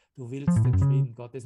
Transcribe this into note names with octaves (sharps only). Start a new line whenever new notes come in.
F3
A2
B2
F#2
C#3